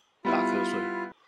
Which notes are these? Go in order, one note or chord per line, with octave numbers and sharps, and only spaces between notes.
G3 B3 E4 F4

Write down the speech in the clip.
打瞌睡，